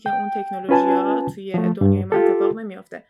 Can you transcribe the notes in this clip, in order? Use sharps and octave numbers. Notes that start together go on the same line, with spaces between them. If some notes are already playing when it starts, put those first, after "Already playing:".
G5
C#4 F4 B4 G#5 A5
F3 A3
G2
F4 G4 A4